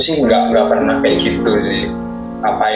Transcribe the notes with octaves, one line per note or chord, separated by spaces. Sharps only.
A#3
G#4
C#4
F3
A#3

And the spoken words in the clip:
sih nggak nggak pernah kayak gitu sih. Apa